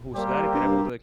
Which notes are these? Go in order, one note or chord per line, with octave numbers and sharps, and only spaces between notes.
G3 A#3 G4 A4 C5
G2